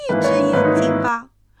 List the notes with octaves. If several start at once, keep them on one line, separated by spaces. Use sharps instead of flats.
G#1 G#2 E3 A#3 B4
C#5
G#1 G#2 E3 A#3 B4
D#4
E4
E4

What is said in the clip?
只眼睛吧？”